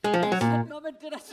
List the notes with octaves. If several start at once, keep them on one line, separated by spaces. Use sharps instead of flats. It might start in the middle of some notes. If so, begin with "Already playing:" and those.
G#3
F3
G#3
F#3
A#2